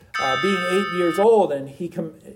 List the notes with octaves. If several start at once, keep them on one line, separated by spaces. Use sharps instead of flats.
D#6 E6 G6 A6 C#7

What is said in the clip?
uh, being eight years old, and he com-